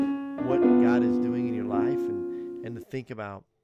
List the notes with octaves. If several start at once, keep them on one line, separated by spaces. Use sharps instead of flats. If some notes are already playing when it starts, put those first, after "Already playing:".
Already playing: C#4
D4
F4
B3 D4
C#4 F4